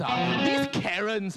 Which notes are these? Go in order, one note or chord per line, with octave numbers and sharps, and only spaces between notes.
B3
F3
B2
A3
C#4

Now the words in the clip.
are, these Karens,